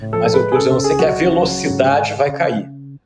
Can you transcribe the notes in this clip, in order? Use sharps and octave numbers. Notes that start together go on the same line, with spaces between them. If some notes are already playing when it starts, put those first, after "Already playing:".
Already playing: A2
F3 A4
A4
G#3 B4
G#4
C#3 A4
A4
C#3
G#4
F#3 F#4
C#3
F#3
C#3